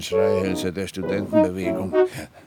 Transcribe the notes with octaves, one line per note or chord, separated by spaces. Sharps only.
A4 C#5
C#3 F#3 B3 D#4
E2 D#3 F#3 G#4 B4
D#4
A2 F#3 C#4 E4
D#4 F#4